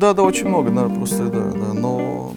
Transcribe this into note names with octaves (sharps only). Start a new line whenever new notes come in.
C4 D4
A#3
G3 D4
A#3
G3 A#3
F4
G3 A#3
G3
G3
D4
D4